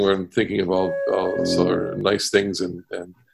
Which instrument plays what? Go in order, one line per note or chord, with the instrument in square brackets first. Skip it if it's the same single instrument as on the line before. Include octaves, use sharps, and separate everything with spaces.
[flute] C#5
[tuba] F1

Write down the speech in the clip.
We're thinking of all, all sort of nice things and, and